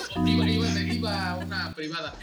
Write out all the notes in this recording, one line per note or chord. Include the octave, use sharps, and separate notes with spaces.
F#2 F3 B3 D#4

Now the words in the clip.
Iba, iba, iba a una privada.